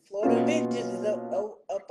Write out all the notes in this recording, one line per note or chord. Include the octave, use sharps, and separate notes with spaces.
B2 A#3 C#4 F4